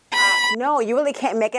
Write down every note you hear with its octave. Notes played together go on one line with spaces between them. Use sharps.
B5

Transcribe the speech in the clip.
Uh, no, you really can't make it.